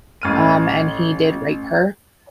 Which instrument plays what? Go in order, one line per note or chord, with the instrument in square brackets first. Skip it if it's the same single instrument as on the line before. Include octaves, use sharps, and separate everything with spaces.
[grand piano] A1 F6 D#7